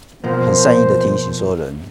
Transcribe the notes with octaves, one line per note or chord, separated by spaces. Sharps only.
B2 F3 A#3 C5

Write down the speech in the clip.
很善意的提醒所有人，